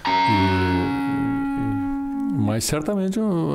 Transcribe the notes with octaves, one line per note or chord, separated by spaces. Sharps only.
C#4 A#5